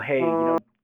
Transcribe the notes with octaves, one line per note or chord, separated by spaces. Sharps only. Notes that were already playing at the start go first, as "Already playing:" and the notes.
E3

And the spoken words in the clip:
hey, you know,